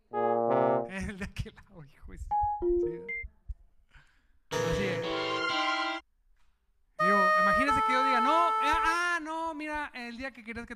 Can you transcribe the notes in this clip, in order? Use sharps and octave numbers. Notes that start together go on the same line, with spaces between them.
A#2 G#4
C3
G#5
F4
A#4
C7
A#2 D3 E3 G#4 A#4
E4 G4 A4 C#5 C6 F6
D#4 E4 G5
D#5
A4